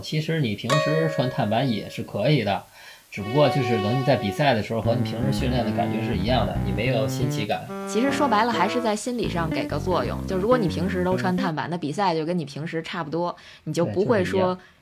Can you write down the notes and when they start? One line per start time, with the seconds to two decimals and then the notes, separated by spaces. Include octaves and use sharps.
0.70 C#5 D#5
3.23 F#4
4.85 A2
5.22 G#2
5.39 C#2
5.57 A2
6.13 D#2
6.28 E1
6.55 B1
6.86 C3
7.22 D3
7.69 G3
8.07 E2 A#2 C#4
8.52 A2 E4 B4 C#6
9.24 A1
9.37 C#2
9.51 D4
9.70 F#1
9.91 G2
10.05 C2
10.29 D2
10.52 D#3
10.68 F#2
10.86 F2
11.12 B2
11.38 C4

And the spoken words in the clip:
其实你平时穿碳板也是可以的。只不过就是等你在比赛的时候和你平时训练的感觉是一样的，你没有新奇感。其实说白了还是在心理上给个作用。就如果你平时都穿碳板，那比赛就跟你平时差不多，你就不会说